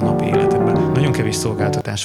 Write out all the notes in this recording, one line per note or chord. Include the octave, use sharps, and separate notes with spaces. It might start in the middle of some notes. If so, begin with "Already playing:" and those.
Already playing: D#2 D3 F3 G3 G4
G3 G4
F#3 F#4
F3 F4
F#2 D#3 F#3 D#4
D3 F#3